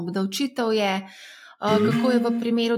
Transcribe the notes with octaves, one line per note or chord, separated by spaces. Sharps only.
G#4
A#3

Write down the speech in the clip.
obdavčitev je. -hmm. Kako je v primeru,